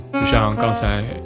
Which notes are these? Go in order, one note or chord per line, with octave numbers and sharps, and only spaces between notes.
C#4
A#3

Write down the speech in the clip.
就像刚才